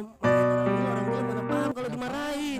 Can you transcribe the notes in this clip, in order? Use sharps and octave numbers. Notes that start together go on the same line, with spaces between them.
B2 D5
G3
A#3
D4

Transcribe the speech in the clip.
marahin orang gila, orang gila mana paham kalau dimarahin.